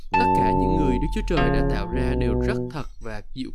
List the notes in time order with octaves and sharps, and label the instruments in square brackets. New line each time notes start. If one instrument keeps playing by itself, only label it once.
[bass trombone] F#2 [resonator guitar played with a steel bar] A5
[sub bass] E1
[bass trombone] C#3 [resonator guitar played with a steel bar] F3
[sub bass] A#1 [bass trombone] B2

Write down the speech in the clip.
tất cả những người Đức Chúa Trời đã tạo ra đều rất thật và diệu